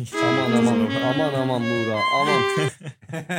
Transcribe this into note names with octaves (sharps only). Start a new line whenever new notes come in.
E4 G#4
A#3
C#4
C#5
C6
G4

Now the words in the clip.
aman aman aman aman Buğra aman.